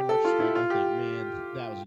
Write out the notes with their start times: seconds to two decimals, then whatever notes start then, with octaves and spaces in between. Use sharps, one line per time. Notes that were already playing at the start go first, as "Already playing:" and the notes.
Already playing: G4
0.09 A4
0.25 F4
0.40 E4
0.55 F4
0.70 G4